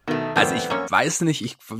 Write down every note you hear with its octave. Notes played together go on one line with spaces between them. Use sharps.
B2 D#3 A3
A2 D#3 F3 G3 A3 B3 C4
F#2 A#3 C#4 C#5 C#6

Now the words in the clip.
also ich weiß nicht, ich